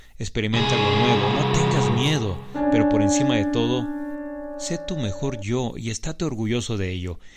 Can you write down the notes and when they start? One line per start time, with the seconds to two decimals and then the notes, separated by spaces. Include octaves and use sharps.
0.53 C2 G#4
2.54 C#4 D4 G#5